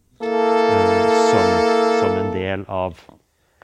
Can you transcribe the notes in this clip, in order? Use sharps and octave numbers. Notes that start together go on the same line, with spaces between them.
A#3 E4 A4